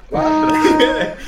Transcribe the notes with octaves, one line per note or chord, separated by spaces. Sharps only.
D#4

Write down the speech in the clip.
Ladrão.